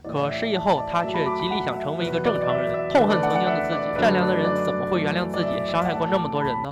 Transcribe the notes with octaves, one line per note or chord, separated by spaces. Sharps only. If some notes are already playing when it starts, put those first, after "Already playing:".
A1 A2 A3 D5
E5
A5
E5
D5
F#2 F#3 A3 E5
A5
B5
D6
B5
F#5
E5
E2 B2 F#3 B4
D5
D5
E5
E5
E2 D3 A3 B4
D5
F#5
F#5
E5
D5
F#2 D3 A3 B4
D5
D5
F#2 E3 A3
D5
E5
E5
F#5
A1 A2 A3 A5
D6
A5
B5